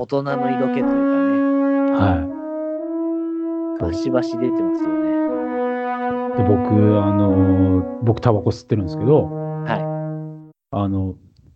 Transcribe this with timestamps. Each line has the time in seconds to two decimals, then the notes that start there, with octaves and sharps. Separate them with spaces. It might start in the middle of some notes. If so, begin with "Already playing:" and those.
0.30 B3
0.80 C#4
2.29 D#4
2.79 E4
3.79 E4
4.29 E4
4.78 D#4
5.29 B3
6.29 B3
6.78 D#4
7.28 C#4
7.78 B3
8.79 D#3
9.28 D#3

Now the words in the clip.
お大人の色気というかね、はい。バシバシ出てますよね。で、僕、あのー僕、タバコ吸ってるんですけど、はい。あの、